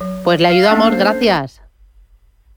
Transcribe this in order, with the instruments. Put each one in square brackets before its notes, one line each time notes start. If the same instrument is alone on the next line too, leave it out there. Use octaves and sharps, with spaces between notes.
[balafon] F#3
[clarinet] F5
[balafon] A#3 C#4 D4 [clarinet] A4
[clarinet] C5
[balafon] B4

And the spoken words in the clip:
pues le ayudamos, gracias.